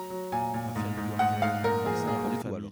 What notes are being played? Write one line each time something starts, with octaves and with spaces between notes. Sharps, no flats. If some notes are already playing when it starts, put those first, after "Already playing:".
Already playing: F#3 A#5
F#3
A#2 G#5
A#2
G#2
G#2
G#2 F#5
G#2 F5
A#2 A#4
A#3 G#4
A#3 G#4